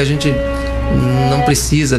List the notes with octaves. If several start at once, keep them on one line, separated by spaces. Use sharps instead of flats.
C#4
C#4
B3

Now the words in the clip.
a gente não precisa